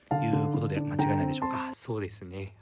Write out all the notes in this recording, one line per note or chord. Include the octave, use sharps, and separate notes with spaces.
D3 F5 A5
D3
D3
D4
D3 G5 A#5
C4
C4 A5 C6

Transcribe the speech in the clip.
いうことで間違いないでしょうか？そうですね。